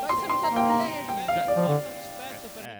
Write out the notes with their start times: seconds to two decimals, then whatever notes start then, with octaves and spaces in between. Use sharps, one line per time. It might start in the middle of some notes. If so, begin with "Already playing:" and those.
Already playing: G5
0.09 C6
0.29 C6
0.43 A#5
0.49 A#3
0.56 G5
0.69 A#5
1.09 G5
1.28 F5
1.48 D5
1.56 F3
1.68 D3